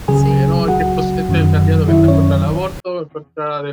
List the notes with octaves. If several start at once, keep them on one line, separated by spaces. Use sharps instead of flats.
C#2 C#3 F#3 G#4 G#5
C#2 C#3 F#3 F#4 F#5
F#2 D#3 F#3
F#2 D#3 F#3 E4 E5
C#4 C#5